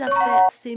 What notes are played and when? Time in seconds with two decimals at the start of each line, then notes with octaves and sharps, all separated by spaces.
0.07 C#5
0.11 C#6
0.16 A#5
0.20 F#5